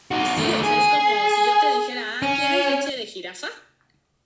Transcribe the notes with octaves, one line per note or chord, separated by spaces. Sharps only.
D#4 F#4
D#3 A3
G#4
C#4